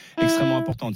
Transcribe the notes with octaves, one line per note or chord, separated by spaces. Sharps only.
E4